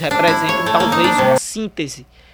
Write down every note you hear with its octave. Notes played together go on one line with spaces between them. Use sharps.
D4
E4
C#5
A3
A#3
D#4
D4
C3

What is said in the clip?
representam talvez uma síntese